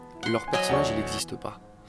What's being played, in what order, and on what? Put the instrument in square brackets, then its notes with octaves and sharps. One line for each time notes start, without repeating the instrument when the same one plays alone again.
[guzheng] F#5 C6
F#3 D#5 G#5
[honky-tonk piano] D2 D4 C#5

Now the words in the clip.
leur personnage il n'existe pas.